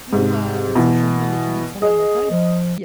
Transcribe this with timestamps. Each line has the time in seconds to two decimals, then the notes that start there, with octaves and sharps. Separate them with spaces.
0.13 G#2 C3
0.75 B2 E3
1.82 G#4 D#5
2.31 F3